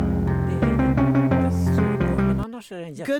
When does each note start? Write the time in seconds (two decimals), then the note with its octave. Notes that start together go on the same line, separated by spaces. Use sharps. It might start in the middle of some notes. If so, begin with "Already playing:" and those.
Already playing: C2 F2 G#3
0.27 C3
0.62 C#2 A#3
0.79 C4
0.97 C3 C#4
1.15 C#4
1.31 F2 C4
1.66 C3
1.78 G#3
2.00 C2 F3
2.18 G3